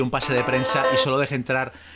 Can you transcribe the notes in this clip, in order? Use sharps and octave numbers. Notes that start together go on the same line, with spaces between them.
D3
D3
C4
A3
C4